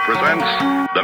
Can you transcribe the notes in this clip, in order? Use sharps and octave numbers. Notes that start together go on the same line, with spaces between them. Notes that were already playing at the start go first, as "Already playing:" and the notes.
F#3
A3
A#3
C#4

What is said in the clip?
presents The